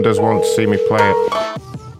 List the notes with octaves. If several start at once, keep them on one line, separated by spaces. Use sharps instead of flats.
C5 D#5 G#5
A#4 B4 A5 C#6
A3 C#6 D#6